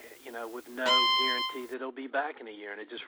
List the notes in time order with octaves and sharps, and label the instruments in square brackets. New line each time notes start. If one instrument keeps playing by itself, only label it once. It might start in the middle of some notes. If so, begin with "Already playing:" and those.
[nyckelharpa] C6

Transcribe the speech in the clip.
you know, with no guarantee that he'll be back in a year, and it just